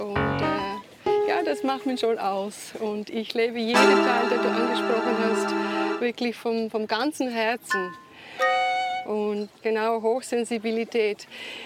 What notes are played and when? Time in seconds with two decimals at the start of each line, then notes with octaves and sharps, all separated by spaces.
0.16 F#1
0.43 D#4
0.58 B5
1.06 G#4
3.74 G#3 E4 G4 A5 E6 F6
7.70 C6 F#6 A6
8.40 C5 F#5 D#6 A#6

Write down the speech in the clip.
Und äh, ja, das macht mich schon aus. Und ich lebe jeden Teil, den du angesprochen hast, wirklich vom, vom ganzen Herzen. Und genau Hochsensibilität.